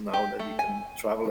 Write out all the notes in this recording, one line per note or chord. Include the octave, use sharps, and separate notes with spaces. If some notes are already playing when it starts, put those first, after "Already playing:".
G4
A3
G#5